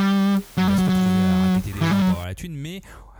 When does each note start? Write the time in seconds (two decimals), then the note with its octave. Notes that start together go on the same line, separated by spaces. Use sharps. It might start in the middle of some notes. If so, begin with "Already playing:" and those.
Already playing: G3
0.57 F#3
0.68 G3
0.78 F#3
0.89 F#3
1.81 E3
1.91 G3
2.01 F#3